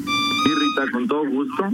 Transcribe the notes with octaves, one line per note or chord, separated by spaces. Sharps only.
D6
D#6